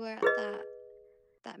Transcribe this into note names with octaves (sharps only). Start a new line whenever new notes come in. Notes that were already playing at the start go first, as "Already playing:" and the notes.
G#4 B4 D#5